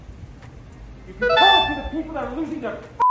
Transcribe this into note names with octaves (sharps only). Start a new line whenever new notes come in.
B4
E5
A5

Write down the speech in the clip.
You can tell it to the people that are losing their